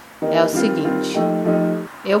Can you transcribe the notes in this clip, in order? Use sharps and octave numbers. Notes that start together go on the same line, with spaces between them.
D#3 A#3 D#4 G4
D#3 G3 C4 F4
D#3 G3 C4 F4
F3 A3 D#4 G4
F3 A3 D#4 G4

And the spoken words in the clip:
é o seguinte: eu